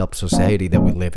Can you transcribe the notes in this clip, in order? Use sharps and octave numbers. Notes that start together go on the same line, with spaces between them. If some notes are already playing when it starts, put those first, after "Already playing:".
F3 A#3 C#4
A#2 F3 G#3 C#4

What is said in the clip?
up society that we live